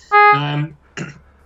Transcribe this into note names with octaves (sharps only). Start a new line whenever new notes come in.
G#4